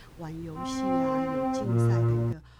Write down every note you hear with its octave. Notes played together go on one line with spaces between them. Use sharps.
C4
A#2